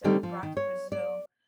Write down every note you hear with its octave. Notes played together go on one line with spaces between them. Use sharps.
D3 D#3 G3 A3 C4 D#4
F3
D#3
C#5
D5